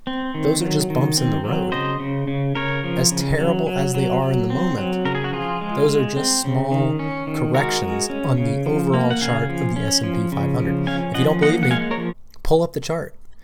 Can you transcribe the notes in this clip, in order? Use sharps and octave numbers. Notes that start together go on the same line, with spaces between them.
C4
D#3
F#3
D#3
C4
F#3
C#3 C5 D#5
C#3
C#3
C#3 A#4 C#5
F3
C#3
F#3
F#3
F#3
F#3
C4
F#3
C#3 A#4
G#4
F#4
F3 F4 G#4
G#3
G#3
C4
C#3
D#3
C#4
D#3
G#3 F#4 A#4
G#3
C#4
C#3
F3
A#3
F#5
C#3 F5 G#5
F3
C#4
F3
C#3
F3
C#4 F5 G#5
F3 D#5 F#5
A#3 D#5 F#5
F#5
G#3 F5 G#5
A#4 C#5
F3